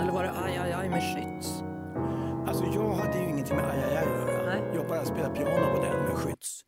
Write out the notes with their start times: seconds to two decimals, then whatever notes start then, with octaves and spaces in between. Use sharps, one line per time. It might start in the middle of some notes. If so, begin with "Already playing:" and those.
Already playing: F#1 F2 C#3 G#5
0.41 F#1 F2 C#3
0.92 F#2 D#3 F#3 F#5
1.44 F#2 D#3 F#3
1.95 F1 E2 C3 E3 G3
2.46 F1 E2 C3 E3 G3
2.98 E1 D2 C#3 F3 D#5
3.50 E1 D2 C#3 F3 C#5
3.81 D5
3.92 C#5
4.02 B1 B2 G#3 C5
4.27 C#5
4.53 B1 B2 G#3
5.05 F#1 E2 C#3 F#3 A3
5.37 D5
5.46 C#5
5.57 F#1 E2 C#3 F#3 A3 C5
5.73 C5
5.91 B4
6.08 E1 E2 C3 E3 G3